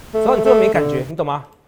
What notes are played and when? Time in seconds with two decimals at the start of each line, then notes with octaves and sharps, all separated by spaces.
0.14 A3
0.45 A3
0.74 D3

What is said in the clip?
走到你最后没感觉，你懂吗？